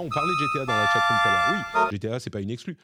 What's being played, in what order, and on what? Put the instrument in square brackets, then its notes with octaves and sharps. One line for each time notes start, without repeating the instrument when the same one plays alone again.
[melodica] D#6 E6
F5 A5 D6
F#3 A3 A#4 D#6